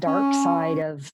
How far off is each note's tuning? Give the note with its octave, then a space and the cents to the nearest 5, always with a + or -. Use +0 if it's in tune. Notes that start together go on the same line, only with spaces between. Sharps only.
C#4 +0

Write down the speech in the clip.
dark side of